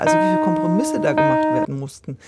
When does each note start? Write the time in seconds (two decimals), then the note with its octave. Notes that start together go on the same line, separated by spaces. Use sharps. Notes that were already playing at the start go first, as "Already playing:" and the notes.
0.07 D#4
1.17 D#4